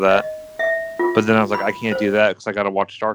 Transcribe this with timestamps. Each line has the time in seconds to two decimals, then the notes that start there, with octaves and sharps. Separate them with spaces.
0.11 D#5
0.59 E5
0.99 F4
1.54 B5
1.92 C5